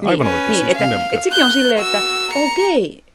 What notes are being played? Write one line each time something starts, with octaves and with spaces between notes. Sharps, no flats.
C#4 B4
F5
F#6 G6
F#4 E6
A#5 C#7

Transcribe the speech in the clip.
niin, aivan oikea. Niin, siis että, et sekin on silleen, että okei,